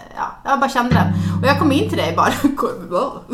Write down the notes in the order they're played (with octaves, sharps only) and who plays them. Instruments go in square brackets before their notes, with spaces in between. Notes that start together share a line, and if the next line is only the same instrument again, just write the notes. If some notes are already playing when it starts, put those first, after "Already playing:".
[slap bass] G2 E3 F#3